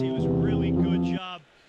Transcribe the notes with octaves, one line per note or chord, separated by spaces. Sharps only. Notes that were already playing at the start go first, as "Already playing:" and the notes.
Already playing: C3
E2
C4
F3